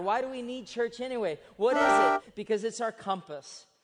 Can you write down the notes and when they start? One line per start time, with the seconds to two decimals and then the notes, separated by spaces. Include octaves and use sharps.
1.71 D4
1.76 E5
1.80 A#4
1.84 G5
1.88 G4